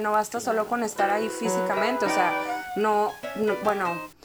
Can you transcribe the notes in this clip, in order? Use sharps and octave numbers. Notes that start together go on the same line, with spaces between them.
E4 F#4 B4 C5
F#3
G#4 A#4 E5
D#4 G4 D5 G5
F#5
G#5
C#4 D4 E5 G#5
B3 D5
A3 G4 F5 G#5
D#4 C5